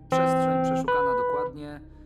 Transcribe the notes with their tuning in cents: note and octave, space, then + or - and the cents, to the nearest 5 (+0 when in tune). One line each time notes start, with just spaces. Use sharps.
E3 +0 C4 -10
B4 +0 B5 +0